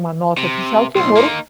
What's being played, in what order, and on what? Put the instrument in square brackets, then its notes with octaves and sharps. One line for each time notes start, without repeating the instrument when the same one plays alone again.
[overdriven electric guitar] C3
[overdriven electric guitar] B1 [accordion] A2 C6
[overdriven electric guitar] A#3 D#4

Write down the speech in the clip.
uma nota oficial que o Moro